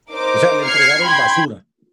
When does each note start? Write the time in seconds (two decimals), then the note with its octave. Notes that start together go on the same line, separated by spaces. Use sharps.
0.11 D#4 A#4 C5 D6
0.66 F6 G#6 C7 C#7
1.02 G5 B5 C6 G#6